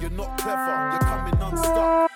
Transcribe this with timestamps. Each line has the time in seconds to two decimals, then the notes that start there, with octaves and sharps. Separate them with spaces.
0.18 C4
1.53 E4